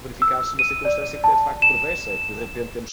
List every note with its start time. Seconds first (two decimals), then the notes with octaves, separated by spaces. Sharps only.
0.22 E6
0.59 D#7
0.85 D5
1.24 A5
1.62 E7